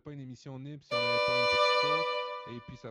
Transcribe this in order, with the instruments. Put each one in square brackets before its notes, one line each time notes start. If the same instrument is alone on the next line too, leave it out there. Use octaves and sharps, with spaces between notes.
[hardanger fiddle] B4 D5